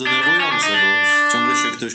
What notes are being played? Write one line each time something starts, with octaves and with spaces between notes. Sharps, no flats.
D4
D4
C#4
D4
D#4
D4